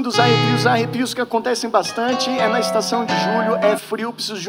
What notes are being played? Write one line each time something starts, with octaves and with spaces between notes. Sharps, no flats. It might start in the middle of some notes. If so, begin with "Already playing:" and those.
B2 D#3 G#4
D#5 G#5
C4 F#4
F#3 C#5 E5
F#5
F#3 D4 E4 A4 D#5 G6
A#3 C#4 F#4